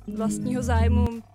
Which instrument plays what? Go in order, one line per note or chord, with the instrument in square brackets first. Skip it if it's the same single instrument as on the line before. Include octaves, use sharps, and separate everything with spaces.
[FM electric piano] G#3
D#3
C3
E2
G#3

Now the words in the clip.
vlastního zájmu,